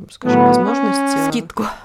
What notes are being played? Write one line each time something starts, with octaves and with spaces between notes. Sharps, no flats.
A2 F#3 A3 B3
C#4